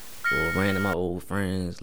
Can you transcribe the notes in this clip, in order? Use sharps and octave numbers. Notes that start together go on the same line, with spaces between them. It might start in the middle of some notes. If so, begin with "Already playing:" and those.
F6 A#6 C#7 G7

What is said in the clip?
or ran to my old friends.